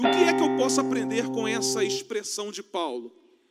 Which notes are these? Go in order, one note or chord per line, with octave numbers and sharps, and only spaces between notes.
C3 F5